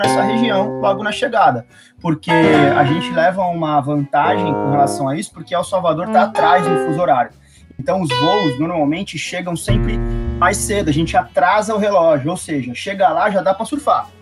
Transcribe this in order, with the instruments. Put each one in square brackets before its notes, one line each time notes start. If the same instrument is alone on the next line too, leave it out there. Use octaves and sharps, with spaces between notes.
[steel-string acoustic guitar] C3
[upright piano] D#5 A5 A#5 G#6
F#2 A#2 G3 A#3 E4
G#1 C#2 F4 F#4 F5
B3
[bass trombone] G#2 [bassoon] A#4
[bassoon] F4
[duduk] A3
[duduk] G#4 [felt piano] G#5 A5
[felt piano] C4 G4
[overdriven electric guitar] B4
[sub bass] E1 [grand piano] A#2
[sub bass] C#2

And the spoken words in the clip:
nessa região logo na chegada, porque a gente leva uma vantagem com relação a isso, porque El Salvador está atrás no fuso horário. Então, os voos normalmente chegam sempre mais cedo, a gente atrasa o relógio, ou seja, chega lá já dá para surfar